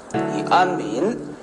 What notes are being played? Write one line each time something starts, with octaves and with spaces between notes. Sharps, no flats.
D3 E3 F#3 A3